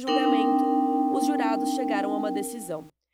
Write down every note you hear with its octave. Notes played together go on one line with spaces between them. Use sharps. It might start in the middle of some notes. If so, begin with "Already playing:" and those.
C4 D4 D#4 A#4 G5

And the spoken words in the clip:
julgamento, os jurados chegaram a uma decisão.